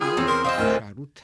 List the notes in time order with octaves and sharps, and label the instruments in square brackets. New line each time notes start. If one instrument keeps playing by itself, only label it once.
[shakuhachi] F4 [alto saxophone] G#4 [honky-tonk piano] G5 B5 D#6
[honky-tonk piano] E2 [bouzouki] C4 C#4
[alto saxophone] A#4 [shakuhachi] C6
[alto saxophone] C4 [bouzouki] C5 D#5 F5
[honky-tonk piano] D2 A2 F6 [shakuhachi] A#4